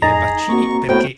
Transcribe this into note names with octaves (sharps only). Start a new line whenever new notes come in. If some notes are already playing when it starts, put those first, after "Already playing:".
F2 D#4 G#4 D#5 A#5
A#3 C4 F#4 C#6
A2 A3 B3 F#4 C5 G5